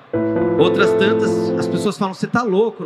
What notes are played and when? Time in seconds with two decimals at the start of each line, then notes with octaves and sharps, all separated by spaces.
0.13 A2 B4
0.36 F3 B4
0.59 C4 A4
0.81 A3 A4
1.03 A2
1.26 F3
1.48 C4